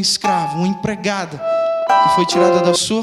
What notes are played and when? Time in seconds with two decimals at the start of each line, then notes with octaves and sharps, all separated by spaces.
0.24 G#5 A5 D6
1.40 E5
1.89 D5 E5 G5 B5
2.32 F4 G4 C5 E5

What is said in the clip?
escrava, uma empregada, que foi tirada da sua